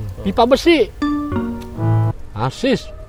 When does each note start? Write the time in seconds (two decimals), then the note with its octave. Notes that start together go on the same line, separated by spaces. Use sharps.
1.02 D4
1.32 F#2 A#3
1.76 A2 E3